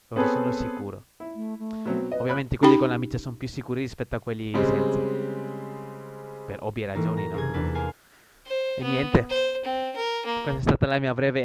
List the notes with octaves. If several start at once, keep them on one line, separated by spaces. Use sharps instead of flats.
B3 C4 G#4 A4 B4 C#5
E4
A3
A3
B2 F#3 C4
B4 D#5
C#5 B5 F#6
C#4 D#4 G4 G5 B5
C#3 G3 G#3 C4
A2 E3 A#3 D#4
A#5
F#1 C3 G#4 G#6
E2 D4 B4
A#3 C5 F5 G#5
C5
B3
C5
C4
A#4
A#3